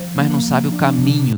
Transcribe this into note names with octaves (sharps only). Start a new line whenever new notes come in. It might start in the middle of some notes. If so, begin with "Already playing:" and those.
Already playing: F3
A#3
F3
D4
C3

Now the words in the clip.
mas não sabe o caminho